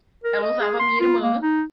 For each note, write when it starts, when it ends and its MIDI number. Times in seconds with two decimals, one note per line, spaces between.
0.24 0.39 70
0.43 0.60 75
0.60 0.75 68
0.80 0.98 84
1.00 1.17 65
1.23 1.37 58
1.42 1.64 63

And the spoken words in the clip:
Ela usava a minha irmã